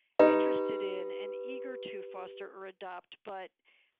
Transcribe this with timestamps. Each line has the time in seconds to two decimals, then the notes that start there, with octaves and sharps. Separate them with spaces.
0.19 D#4 G4 B4